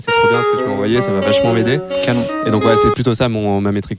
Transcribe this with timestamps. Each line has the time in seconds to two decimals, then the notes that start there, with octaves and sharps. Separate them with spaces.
0.08 A#4
0.34 G#4
0.57 C3
0.95 G3
1.22 C#4
1.46 F#3
1.90 C#4
2.29 D#4
2.45 C4
2.61 G#4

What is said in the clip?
c'est trop bien ce que tu m'as envoyé, ça va vachement m'aider. Canon. Et donc, ouais, c'est plutôt ça mon, ma métrique.